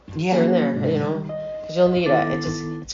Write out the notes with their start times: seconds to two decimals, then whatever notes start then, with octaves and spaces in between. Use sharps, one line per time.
0.32 F3 F#3 A#3 C#4 F#4 G#4
0.74 G#2 C3 G#3 D4
1.03 D#3 G3
1.29 D#5
2.06 D#3 B3 E4 A4 D6 A6